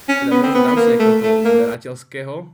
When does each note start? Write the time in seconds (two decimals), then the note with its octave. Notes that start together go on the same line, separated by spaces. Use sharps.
0.09 C#4
0.31 B3
0.44 C4
0.55 B3
0.68 B3
0.77 A#3
1.00 A3
1.23 A3
1.45 A#3